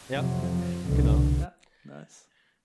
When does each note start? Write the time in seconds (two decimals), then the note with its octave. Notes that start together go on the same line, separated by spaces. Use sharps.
0.13 F2 C3 F#3
0.49 F3
0.86 C2 B2 D3